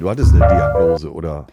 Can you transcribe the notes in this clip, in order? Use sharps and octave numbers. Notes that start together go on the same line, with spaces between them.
D2 G2
D5 F5
B4